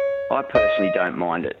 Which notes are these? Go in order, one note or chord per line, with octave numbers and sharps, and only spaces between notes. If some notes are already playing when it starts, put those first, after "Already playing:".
Already playing: C#5
D#5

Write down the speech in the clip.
I personally don't mind it.